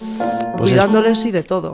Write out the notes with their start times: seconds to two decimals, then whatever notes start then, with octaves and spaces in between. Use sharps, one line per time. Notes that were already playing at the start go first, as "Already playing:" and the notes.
Already playing: F#3 A3
0.20 A#2 F4
0.54 F#3
0.87 A3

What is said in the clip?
pues cuidándoles y de todo.